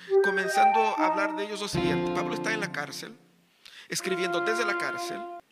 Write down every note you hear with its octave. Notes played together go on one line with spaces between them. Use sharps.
G4
G6
D#5
G5
A5
D#4
D3 F3 C4 F4
F4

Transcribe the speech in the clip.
comenzando a hablar de ellos lo siguiente. Pablo está en la cárcel, escribiendo desde la cárcel